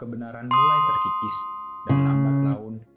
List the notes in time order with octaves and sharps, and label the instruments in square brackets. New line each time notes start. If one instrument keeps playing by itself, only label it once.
[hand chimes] C6 D#6
[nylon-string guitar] C#3